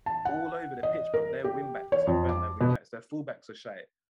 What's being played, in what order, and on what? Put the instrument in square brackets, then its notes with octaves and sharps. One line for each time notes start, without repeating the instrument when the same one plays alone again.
[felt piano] A5
F#5
D#5
A#4
G4
C#5
F2
D6
B2